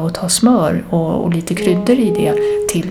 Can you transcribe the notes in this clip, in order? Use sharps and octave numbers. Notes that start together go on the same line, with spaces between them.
G#3
G#4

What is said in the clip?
att ta smör och, och lite kryddor i det till